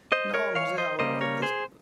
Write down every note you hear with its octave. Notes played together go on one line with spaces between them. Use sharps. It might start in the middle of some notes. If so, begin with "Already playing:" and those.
C5 D#5
A#4 C#5
C#5 F5
C5 D#5
C#3 G3 A#3 C5 D#5
A#4 C#5
G#4 C5